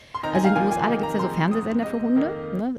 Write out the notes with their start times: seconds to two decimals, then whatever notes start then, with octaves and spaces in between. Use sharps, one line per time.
0.15 C6
0.23 D#3 C4 D#4 A#5
0.35 G#5
0.44 F5
0.55 A#2 F3 A#3 F4 G#5
0.71 G#5
0.87 C3 D#3 A#3 D#4
1.03 A#5
1.19 C3 F3 G#3 C4 C6
1.51 G#2 G#3 C4 D#6
1.83 C3 G#3 C4 D#5
2.15 F2 D#3 A#3 D#4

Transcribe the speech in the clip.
Also in den USA, da gibt es ja so Fernsehsender für Hunde, ne?